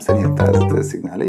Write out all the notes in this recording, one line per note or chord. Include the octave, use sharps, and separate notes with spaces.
G2 C#5
D3
G2 B4
G2 A#4
G4
D3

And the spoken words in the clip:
се ние тази за тези сигнали